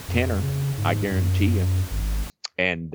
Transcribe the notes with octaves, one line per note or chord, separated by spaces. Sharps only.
F2
C#3
G#2
F#2
G#1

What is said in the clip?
tenor, I guarantee you. And